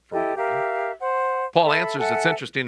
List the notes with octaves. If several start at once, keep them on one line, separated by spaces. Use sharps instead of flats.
E4 G4 A4 D#5
G4 A#4 E5 F5
C5 F#5
A4 E5 B5
A4 E5 F#5 G#5